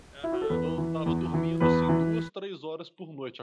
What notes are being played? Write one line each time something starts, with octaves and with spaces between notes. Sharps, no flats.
E4
F#4
A4
E2 B4
E3
E2
E3
E2 B4
E3